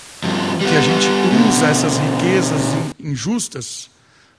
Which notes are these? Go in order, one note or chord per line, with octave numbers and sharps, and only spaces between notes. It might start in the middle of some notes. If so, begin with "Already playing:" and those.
G2 F3
G3 B3
B2 D3